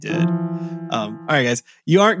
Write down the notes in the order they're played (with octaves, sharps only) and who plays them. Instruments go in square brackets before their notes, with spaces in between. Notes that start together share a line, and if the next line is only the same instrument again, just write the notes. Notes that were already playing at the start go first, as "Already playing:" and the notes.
[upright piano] E3 F3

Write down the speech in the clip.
did. Um, all right, guys, you aren't